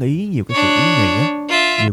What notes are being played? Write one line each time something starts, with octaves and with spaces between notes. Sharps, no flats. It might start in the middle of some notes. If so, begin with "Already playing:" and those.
D4 C#5
F4 E5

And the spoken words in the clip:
ý, nhiều cái sự ý nghĩa, nhiều